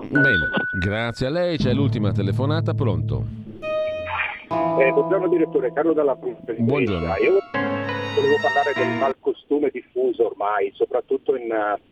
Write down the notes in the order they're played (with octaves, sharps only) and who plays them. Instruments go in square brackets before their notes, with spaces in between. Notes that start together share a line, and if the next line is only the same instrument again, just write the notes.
[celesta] F#6
[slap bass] A2 D3 G#3
[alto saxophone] D#5
[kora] E3 F3
[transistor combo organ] E5 F5 C#6
[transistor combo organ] G#2 C#3 A3 [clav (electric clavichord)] B3 C#4 C5
[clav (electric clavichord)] B4 [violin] A#5
[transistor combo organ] E5
[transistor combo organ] A#2 A#3 [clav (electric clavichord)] E4 F4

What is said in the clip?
Bene, grazie a lei. C'è l'ultima telefonata, pronto? Eh, buongiorno direttore, Carlo dalla. Buongiorno. Io volevo parlare del malcostume diffuso ormai, soprattutto in,